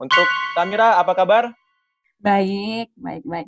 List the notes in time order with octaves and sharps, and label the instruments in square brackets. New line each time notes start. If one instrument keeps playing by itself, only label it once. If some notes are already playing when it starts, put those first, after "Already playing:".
[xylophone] C6 C#6 F#6 B6 C#7 F7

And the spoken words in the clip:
Untuk Kak Mira, apa kabar? Baik, baik, baik.